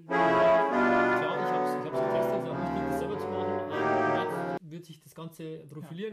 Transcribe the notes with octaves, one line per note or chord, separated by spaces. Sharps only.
F3 A3 C#4 E4 G#4
B2 G3 B3 D4 F4
D3 F#3 B3
D2 C3 E3 G3
D#2 C#3 F3
G2 D3 F#3
A2 F#3 A#3 D#4 G4
D#2 C#3 F3